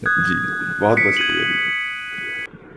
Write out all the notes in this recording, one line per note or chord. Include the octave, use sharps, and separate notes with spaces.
D#6 F#6 G#6
B6 C#7 D7
G#6 D#7 F#7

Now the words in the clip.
ਜੀ ਬਹੁਤ ਬਹੁਤ ਸ਼ੁਕਰੀਆ ਜੀ।